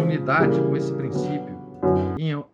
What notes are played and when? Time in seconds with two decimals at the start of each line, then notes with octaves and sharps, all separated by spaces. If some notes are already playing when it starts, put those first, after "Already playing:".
Already playing: C#3 F3 G#3 C4
0.39 C#3 E3 G3 A#3
1.11 D3 F#3 B3
1.83 F#2 D3 F#3 B3 E4